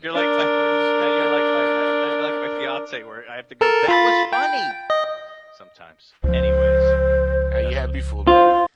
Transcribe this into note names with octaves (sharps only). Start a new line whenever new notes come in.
D4 A#4
A4 A#4 A5
F4 B5 A6
G5
D#5
C#2 F3 C5
F4 C5